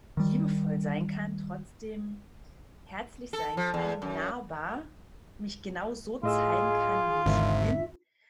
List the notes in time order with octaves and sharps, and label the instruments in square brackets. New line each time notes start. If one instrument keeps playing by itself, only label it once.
[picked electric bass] D#3 G3
[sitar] A4
F3
E2
F#2
[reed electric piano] A2 D#5 E6 [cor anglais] F4 [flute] G#4
[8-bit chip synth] G#1 [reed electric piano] E2 G#2 D3 [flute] E5